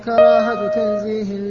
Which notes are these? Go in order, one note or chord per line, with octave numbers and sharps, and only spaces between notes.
D#5